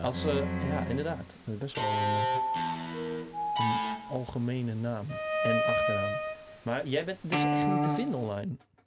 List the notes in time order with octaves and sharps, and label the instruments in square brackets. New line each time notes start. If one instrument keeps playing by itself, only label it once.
[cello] F2 F#3
[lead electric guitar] G4 C5 [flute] A5
[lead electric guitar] E2
[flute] A#4
G#5
[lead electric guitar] A3 B5
[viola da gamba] D#5
[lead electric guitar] D3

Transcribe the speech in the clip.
Als, eh, ja, inderdaad. Dat is best wel een, eh, een algemene naam en achternaam. Maar jij bent dus echt niet te vinden online.